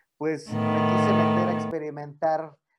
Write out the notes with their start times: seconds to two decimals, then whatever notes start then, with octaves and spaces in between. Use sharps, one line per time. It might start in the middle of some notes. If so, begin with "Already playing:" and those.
0.49 A2 D#3 B3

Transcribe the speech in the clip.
pues me quise meter a experimentar